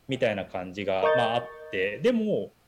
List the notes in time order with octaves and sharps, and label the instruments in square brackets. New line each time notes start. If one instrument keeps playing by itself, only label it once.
[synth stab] A#4 D#5 C#6 G6 A6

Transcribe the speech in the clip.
みたいな感じが、まあ、あってでも